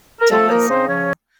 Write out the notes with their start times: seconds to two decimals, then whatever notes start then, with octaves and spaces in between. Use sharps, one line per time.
0.21 A#4
0.30 F3 A3 A4
0.49 A#3 D#4 A#4
0.68 C#3 C4 C5
0.87 F3 C#4 C#5